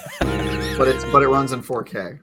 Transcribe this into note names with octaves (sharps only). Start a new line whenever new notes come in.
C2 G#2 F#4 A#4
F4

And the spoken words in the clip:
but it's but it runs in 4K.